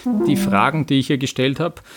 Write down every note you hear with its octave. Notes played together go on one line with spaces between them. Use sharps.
B3
G#3
F4
G3